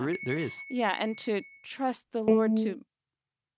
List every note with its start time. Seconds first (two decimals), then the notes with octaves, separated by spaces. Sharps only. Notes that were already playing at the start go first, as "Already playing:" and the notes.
0.13 C#7
2.28 A3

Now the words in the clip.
There, is, there is. Yeah, and to trust the Lord to